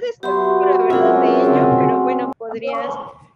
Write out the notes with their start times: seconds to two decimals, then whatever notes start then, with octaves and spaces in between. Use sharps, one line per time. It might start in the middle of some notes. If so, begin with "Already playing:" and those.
0.23 F#3 B3 F#4 G4 E5 C6
0.90 F#2 C3 G#3 A#3 F4 G#4
1.44 C#3 C4